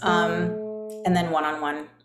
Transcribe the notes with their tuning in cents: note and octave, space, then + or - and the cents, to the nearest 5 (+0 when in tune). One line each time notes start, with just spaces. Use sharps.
A3 -40